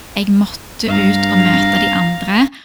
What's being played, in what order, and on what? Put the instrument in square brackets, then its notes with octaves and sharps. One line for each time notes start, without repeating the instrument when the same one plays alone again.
[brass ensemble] G2 [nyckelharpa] F5 A#5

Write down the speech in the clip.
jeg måtte ut og møte de andre